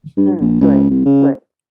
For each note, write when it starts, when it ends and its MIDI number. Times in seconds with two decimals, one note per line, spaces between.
0.17 0.32 43
0.41 0.60 34
0.61 0.86 37
0.90 1.02 36
1.05 1.28 49